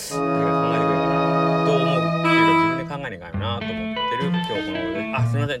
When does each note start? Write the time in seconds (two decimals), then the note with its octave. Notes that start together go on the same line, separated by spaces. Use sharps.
0.12 C#3 E3 D#5
2.23 E4
3.34 G2
3.61 A3
3.96 B4
4.21 F3
4.34 A4
4.55 D#4
4.75 E4
4.95 A3
5.18 A#2